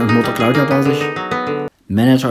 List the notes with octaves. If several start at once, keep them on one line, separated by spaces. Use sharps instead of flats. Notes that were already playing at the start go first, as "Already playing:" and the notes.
Already playing: A#3 G#4
D#4
G3
G#4
A#3
B3
D3
D#4
F#3
B3
D3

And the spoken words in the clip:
und Mutter Claudia Basig, Manager